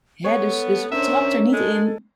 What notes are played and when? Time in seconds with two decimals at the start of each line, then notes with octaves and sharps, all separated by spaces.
0.24 B3 A4 C#5
0.92 C#4 D4 A#4 C5 E5
1.53 G#3 A4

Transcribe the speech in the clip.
Hè, dus, dus trap er niet in.